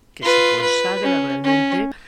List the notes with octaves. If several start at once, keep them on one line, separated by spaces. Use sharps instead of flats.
F4 B4
B4
C#4
C#4